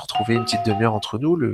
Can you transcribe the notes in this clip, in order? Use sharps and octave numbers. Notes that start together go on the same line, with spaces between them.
F#5
F#4
F5
G5